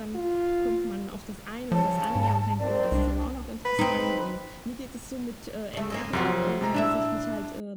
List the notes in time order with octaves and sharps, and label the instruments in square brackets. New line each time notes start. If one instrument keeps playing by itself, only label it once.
[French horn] F4
[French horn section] C#3 C#4 [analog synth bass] F3 [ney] A5
[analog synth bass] G#2
[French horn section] D#3 A#3 C4 [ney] D5
[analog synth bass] C2 [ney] D4
[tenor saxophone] B4
[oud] C4 D#4
C#3 A3
C#3 G#3 A#3
[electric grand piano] F#2 C3 [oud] F3 F4 F#4
[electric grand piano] C3 G#3 A#5
[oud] A#2 E4 E5 [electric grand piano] D4 E7